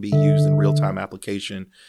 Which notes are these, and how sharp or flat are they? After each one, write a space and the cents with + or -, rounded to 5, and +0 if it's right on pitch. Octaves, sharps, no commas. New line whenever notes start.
D3 +0 E5 -25